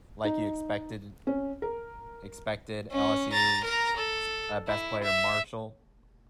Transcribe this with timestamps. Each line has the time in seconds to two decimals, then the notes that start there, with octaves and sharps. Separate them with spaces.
0.25 D#4
1.27 C#4
1.62 A#4
2.91 C#4
3.33 A#5 A6
3.64 A#4 A#5
3.97 A4
4.68 E4
5.03 E5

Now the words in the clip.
like you expected. Expected LSU uh, best player Marshall,